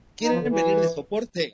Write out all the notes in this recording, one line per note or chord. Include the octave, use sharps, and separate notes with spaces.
D#4
F3
D3
E3